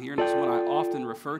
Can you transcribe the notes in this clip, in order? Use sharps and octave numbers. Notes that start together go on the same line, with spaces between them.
F4 A4 D5 G5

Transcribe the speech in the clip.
here, and it's one I often refer